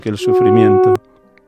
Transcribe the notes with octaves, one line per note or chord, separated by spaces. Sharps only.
F#4